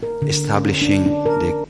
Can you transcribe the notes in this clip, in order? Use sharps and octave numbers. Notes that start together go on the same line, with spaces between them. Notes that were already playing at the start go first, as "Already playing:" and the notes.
A#4
D3
C#4
D4
D4
A#4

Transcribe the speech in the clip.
establishing the